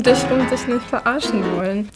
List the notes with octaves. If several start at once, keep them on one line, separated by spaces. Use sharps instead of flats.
D#2 C#3 E3 C4 C#5 F#5
F2 G#3 B5 A6 B6 C#7
E6
A3 B3 E4 F4 A#4
G#3 D#4 F#4 A4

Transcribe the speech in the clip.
dich herum dich nicht verarschen wollen.